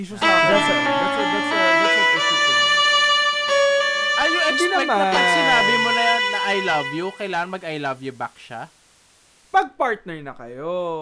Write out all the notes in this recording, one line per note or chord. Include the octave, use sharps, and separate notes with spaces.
E4
D4
C#4
D4
E4
B4
D5
C#5
D5
B4